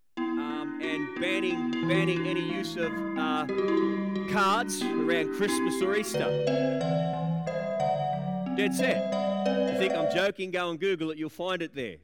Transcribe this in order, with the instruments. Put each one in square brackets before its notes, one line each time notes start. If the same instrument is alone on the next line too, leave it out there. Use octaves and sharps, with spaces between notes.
[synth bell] B3 E4
D4
D4 F#4
B3 E4
B3 E4
E4
E3
F#4
D4 E4
A3
G3 E4
C4
G3 G4
F#4
E4
F#4
G3
G3 F#4
D4
B3 E4 G4
D4
C4 E4 G4
A3 F#4
D3 B4 D5
C4 C5 E5
E3 D5 F#5
E3
G3 C5 E5
D3 D5 F#5
F#3
C4
G3 C5 E5
G3 D5 F#5
C4 B4 D5
C5 E5
A3
D5 F#5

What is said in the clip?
um, and banning, banning any use of uh, cards around Christmas or Easter. Dead set. You think I'm joking, go and Google it, you'll find it there.